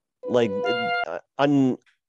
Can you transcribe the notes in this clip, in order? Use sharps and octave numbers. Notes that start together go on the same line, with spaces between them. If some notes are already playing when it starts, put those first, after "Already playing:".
B4
F5